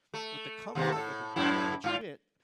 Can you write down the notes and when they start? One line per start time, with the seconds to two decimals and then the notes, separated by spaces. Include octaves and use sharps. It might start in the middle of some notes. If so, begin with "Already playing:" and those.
0.14 A3
0.75 D#2 G#2 C3
0.91 A2 A4
1.36 F#2 A2 E4
1.84 G#2 F4